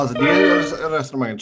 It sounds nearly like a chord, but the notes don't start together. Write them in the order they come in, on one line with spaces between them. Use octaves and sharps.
D#5 A#4 D4 D5